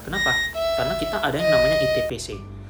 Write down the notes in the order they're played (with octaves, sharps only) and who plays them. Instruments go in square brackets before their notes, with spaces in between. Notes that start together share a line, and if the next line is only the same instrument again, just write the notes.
[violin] A#6
E5
D#5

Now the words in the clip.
Kenapa karena kita ada yang namanya ITPC.